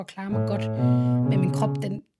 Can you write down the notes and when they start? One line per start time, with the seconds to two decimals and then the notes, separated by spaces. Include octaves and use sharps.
0.30 A2
0.77 B2
1.24 C#3